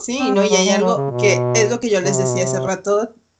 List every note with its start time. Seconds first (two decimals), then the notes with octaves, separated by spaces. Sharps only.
0.20 C4
0.35 G3
0.51 F#3
0.66 G#3
0.81 F#3
0.97 C#3
1.11 B2
2.03 C#3
2.16 C3
2.29 B2
2.42 C3